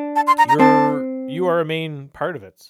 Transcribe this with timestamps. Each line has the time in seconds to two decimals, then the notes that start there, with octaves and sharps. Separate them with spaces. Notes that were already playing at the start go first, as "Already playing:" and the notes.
Already playing: D4
0.16 A5
0.27 C6
0.38 A#5
0.49 A#5
0.59 C4 A5